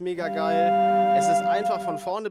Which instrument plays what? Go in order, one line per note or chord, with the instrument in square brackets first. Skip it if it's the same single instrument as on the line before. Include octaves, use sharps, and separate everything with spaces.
[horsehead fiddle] G3 F5